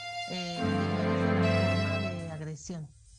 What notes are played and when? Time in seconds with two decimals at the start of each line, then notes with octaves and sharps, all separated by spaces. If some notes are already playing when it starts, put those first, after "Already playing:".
Already playing: F5
0.57 G2 D3 F3 A3 C4
1.43 E5